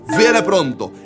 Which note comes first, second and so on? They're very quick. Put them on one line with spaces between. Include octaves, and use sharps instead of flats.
D#4 E5 C5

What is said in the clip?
viene pronto.